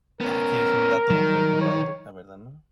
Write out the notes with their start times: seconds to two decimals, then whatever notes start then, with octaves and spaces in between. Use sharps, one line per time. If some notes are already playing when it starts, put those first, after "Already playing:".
0.21 B3 C#4 A#4
1.10 D#3 F#3 G3
1.61 C#5